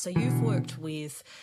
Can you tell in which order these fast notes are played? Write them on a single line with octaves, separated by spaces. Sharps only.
E3 D3 B2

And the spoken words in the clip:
So you've worked with